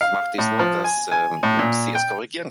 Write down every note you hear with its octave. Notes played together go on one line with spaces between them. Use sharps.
F5
A2
F3
G#5
G#5
A2
A#2
G5